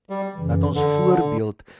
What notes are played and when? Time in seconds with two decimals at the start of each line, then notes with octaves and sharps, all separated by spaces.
0.10 G3
0.36 F#2 C#3 E3
0.75 D3
1.15 D3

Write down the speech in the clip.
Dat ons voorbeeld